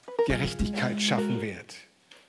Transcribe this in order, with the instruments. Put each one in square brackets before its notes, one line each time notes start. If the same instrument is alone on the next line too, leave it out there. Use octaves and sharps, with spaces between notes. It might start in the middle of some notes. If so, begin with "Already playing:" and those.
[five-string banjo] B4
A#4
[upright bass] F#3 [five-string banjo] F4 G#4
[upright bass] D#3
G#3
[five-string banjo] F#4 A#4